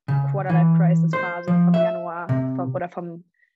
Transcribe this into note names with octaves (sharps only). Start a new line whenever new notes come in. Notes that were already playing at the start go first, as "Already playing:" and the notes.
C#3
E3
C5
F3
E5
C3